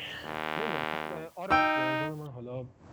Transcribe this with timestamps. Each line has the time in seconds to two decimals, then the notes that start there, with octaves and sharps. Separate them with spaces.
0.24 D#2
1.51 D#4 G5 E6